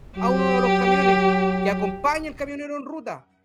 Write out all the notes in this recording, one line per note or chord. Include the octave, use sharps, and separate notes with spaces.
F#3 G4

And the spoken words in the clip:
a uno de los camiones, que acompañe al camionero en ruta,